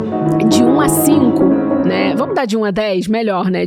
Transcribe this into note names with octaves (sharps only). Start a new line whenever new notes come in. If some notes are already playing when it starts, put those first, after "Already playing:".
Already playing: G#2 F#3 A3
D#4 F#4
D#3 E4
D#4 F#4
G#2 D#4 F#4
E4 G#4
F#4
D#3 E4 G#4
D#4 F#4
G#2 C#4 E4
C#4
G#3 C4
C4 C#4 D#4
C#4